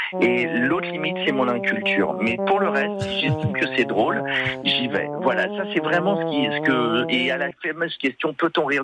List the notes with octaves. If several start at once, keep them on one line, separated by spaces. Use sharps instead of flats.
F#3
E3
F3
F#3
G#3
G3
G3
F#3
G3
G#3
G3
D#3
C3
C#3
C#3
C3
C#3
D3
F#3
G#3
D#3
E3
D3
D#3
E3
F3